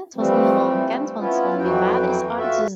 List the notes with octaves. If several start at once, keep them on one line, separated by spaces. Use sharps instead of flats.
E3 F3 G3 A3 C4
B3 C#4 E4 F4
F2 E3 F#3 F#4 G5
F4 F#4 A4 E5